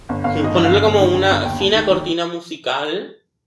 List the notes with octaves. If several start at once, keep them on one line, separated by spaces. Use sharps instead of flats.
G1
G1 F5
D#3
D#5
G2
G1 F5
G1
D#3
G2
G1
D#2 G5
D#2
D#3
D#3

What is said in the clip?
Genial. Ponerle como una fina cortina musical.